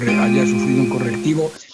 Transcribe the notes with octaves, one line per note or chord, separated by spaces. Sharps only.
G#3 F4 G4 D7 D#7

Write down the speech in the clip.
haya sufrido un correctivo